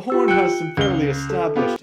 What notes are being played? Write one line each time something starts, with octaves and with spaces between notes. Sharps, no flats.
F4 G4 E6
G5 F#6 C#7
C#2 G7
A4
B3 F4 G4